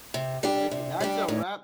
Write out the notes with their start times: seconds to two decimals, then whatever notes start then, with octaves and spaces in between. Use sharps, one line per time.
0.14 C3
0.43 G3 D4 G4
0.71 C3
1.00 G3 D4 G4
1.28 A2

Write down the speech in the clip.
I like it. That's a wrap.